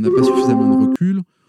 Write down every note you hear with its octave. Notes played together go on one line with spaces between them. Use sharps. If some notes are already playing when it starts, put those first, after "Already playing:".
F#4
G4
C4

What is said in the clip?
n'a pas suffisamment de recul